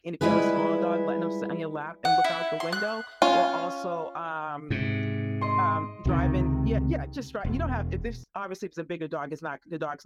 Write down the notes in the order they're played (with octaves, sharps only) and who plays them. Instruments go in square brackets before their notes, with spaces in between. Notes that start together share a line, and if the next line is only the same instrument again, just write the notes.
[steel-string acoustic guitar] G3 G#3 E4 F4 G#4 B4
[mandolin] F#5
E4
C6
F#6
[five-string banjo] C#4 F4
[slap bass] G#2 C3
[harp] D#5 C6
[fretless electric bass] C#2 C3 D#3
E1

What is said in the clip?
And if you have a small dog, letting them sit on your lap and look out the window, or also, um, um, driving. Yeah, yeah, just right. You don't have if this obviously if it's a bigger dog, it's not the dog's